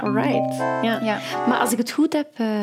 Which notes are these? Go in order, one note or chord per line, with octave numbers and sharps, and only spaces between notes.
C3 C4
D5 D#5 G5
E4 A4 C5 F#5
E5
D4 F#4 G#4